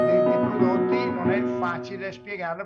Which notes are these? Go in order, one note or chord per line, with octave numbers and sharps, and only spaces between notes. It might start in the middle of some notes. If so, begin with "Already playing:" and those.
Already playing: B2 D#5
F#3
B3
B2
B2
F#3
B3
B2
B2